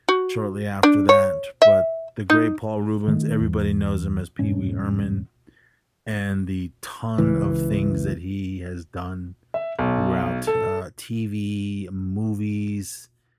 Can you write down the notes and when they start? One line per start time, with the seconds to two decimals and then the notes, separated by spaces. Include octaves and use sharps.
0.09 F#4
0.83 D4
1.09 C#5
1.62 E5
2.30 D#4
3.08 D#3 A3
3.40 E2
4.39 E1 G#2 C#4
7.18 C#2 E3
9.54 E5
9.79 B1
10.47 A4